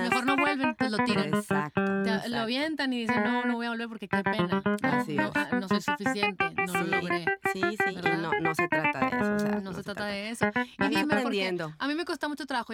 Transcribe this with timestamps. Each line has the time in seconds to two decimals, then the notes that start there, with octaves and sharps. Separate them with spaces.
0.12 G4
0.28 G4
0.38 F4
0.46 G4
0.64 D#4
0.81 C4
0.99 B3
1.09 G#3
1.16 G3
1.33 G#3
1.51 G3
1.77 G3
3.09 B3
3.17 G#3
3.25 B3
4.13 G3
4.26 G3
4.39 F3
4.52 G3
4.66 G#3
4.84 C4
4.92 B3
5.18 D#4
5.36 D4
5.52 B3
5.71 G#3
5.88 D4
6.06 C4
6.23 G#4
6.40 G4
6.58 G4
6.75 G4
6.93 G4
7.10 F4
7.27 G4
7.45 G4
7.63 F4
7.80 G4
8.06 G4
8.32 G#4
8.45 G4
8.59 F4
8.72 D#4
8.84 D4
9.02 C4
9.12 B3
9.20 G#3
10.43 G#3
10.56 B3
10.81 G3
10.95 G3
11.12 G#3